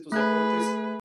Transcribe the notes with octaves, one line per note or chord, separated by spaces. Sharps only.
A3 G#4 B4 F#6 G#6